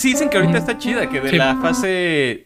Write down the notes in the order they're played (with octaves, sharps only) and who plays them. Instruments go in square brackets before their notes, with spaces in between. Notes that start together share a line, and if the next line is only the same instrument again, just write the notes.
[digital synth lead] C#4 [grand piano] D4
[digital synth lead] C4
B3
C4
[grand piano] C4
B3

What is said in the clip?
sí dicen que ahorita está chida, que de Sí. la fase...